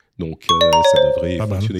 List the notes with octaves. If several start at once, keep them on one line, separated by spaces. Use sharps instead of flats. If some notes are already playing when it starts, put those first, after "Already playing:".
C#6
D5
A#5
C#5
C5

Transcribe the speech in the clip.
Donc euh, ça devrait fonctionner.